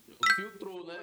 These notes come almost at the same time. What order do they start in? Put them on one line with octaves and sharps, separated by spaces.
E6 B6 G6